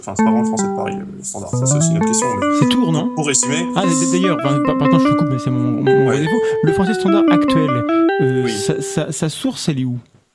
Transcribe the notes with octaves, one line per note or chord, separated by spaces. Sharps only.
A3
G3
B2
C3
D3
E3
A3
B3
D4
B3
B3
C4
D4
E4
D4
C4
C4
D4
G4
A4
G4
F#4
E4
D4
C4
D4
E4
G4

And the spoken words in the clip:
Enfin, c'est pas vraiment le français de Paris, le euh, standard. Ça, c'est aussi une autre question. Mais c'est Tours, non? Pour résumer. Ah, d'ailleurs, pardon, je te coupe, mais c'est mon, mon défaut. Le français standard actuel, euh, sa, source, elle est où?